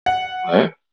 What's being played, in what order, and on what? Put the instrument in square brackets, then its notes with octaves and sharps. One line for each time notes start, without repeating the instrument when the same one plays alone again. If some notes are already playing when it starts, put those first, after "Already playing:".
[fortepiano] F#5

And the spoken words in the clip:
né?